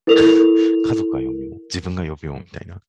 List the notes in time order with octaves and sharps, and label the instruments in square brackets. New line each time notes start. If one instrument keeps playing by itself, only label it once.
[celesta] E4 A4 A#4 F7